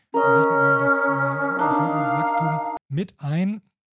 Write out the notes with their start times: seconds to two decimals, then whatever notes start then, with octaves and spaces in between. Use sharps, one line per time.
0.14 C#4 A#4 D#5
1.59 D4 D#4 F5